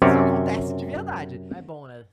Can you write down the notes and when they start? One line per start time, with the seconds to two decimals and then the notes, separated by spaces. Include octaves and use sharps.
0.02 F#2 C3 C4 C#4 C#5 D5